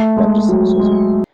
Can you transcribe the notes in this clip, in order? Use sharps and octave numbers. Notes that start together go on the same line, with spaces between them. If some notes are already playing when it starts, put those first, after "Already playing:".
Already playing: A3
G#3
F#3
G#3